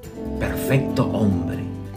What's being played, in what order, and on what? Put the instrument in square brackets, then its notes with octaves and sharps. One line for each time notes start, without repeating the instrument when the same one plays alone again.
[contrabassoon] F1 [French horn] A3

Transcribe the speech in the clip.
perfecto hombre,